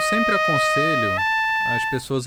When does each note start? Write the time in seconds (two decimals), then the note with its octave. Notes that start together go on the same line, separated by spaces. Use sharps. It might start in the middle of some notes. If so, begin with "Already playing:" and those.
Already playing: D#5
1.18 A5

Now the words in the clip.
sempre aconselho as pessoas